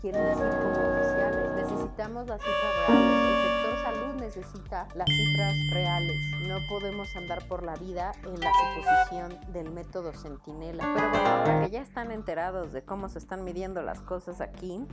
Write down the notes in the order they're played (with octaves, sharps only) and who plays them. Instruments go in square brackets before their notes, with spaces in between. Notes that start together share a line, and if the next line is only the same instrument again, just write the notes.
[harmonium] F#2 B2 D#3 [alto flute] D#5
[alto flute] C#5
[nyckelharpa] C#5 D5
[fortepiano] A#3 C#4
[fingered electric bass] D3 [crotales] C7 G7
[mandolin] G4 B5
G4 C5
[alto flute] F#5
[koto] D4 C#5
G#4 B4 G#5
G3 C5 D5
A#2 G#3 C4 F4 F5
D#3